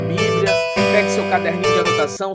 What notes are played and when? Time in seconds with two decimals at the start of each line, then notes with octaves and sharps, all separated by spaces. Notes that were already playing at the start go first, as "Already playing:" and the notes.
Already playing: A1 G2
0.18 A4 D5
0.46 B4 E5
0.76 G2 G3 B3
1.64 A4 D5
1.85 A4 D5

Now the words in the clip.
Bíblia, pegue seu caderninho de anotação,